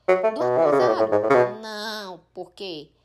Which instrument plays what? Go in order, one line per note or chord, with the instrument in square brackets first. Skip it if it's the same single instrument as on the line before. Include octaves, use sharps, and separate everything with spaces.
[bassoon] F#3
A3
B2
E3
D3
C#3
B2
A2
A2
G#2
A2
C#3
B2